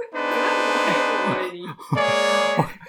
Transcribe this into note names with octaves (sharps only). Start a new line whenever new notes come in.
B3 D4 D#4 G#4 B4 C5
G#3 A#3 G#4 C#5 D5